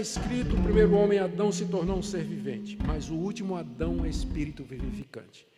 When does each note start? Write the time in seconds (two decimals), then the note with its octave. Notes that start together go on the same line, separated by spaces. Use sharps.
0.16 D#3
0.41 D3
0.50 G3
0.57 F3
0.73 F3
1.87 G#3
2.80 C4
2.84 A#3
3.82 C4
3.98 D4
4.14 C4
4.30 A#3
4.79 G#3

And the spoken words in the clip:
escrito: o primeiro homem, Adão, se tornou um ser vivente, mas o último Adão é espírito vivificante.